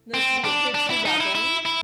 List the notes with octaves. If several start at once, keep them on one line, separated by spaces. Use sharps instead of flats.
C4
D4
D4
E4
D#4
E4
E4
E4